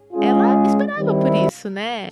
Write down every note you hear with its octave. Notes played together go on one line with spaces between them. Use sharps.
G#3 C#4 F4 G#4
D#3 G3 C4 E4